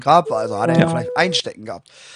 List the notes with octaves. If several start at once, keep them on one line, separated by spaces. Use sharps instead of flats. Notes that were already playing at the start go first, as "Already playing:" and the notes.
A4
B4
E3
B4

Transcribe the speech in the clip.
Grab war. Also hat er ja. ihn vielleicht einstecken gehabt.